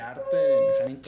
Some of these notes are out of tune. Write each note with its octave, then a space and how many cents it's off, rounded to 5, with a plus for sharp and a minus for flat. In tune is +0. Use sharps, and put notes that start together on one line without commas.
C#5 -40